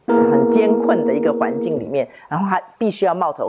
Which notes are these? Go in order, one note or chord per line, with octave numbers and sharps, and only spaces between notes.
A#3 B3 E4 G#4 A#4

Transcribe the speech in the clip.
很艰困的一个环境里面，然后它必须要冒头。